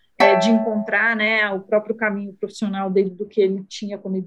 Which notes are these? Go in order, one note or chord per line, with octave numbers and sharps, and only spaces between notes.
C#5 E5 G5 A5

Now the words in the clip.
é, de encontrar né, o próprio caminho profissional dele do que ele tinha quando ele